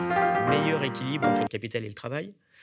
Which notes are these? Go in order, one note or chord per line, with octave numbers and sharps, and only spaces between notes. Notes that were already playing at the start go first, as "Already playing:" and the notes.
Already playing: F2 F3
F4
G4
F4
G4
A#2 G3 A#3
D3 G3 A#3 F5